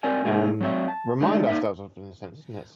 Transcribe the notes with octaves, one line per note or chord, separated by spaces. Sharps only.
C4 A#4 C5 D5 G#5
C3 G#3 A#3 D#4 G#4
F#3 C4 E5
A5
D3 E3 G#3 A3 D4 D#4
A#3 D#4 A#4 E5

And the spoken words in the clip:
um, remind ourselves of in a sense, isn't it?